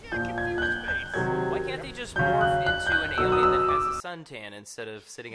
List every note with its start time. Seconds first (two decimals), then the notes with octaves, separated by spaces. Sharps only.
0.12 A#2 F3 G6
0.38 G#6
0.58 F#6
0.62 G6
0.88 G6
1.14 C3 D#3 F#3 G#6
2.16 C#3 F#3 G6
2.41 F#6
2.66 F#6
2.87 G6
2.92 F#6
3.18 B2 F#3 E6
3.32 D#6
3.43 E6
3.69 D6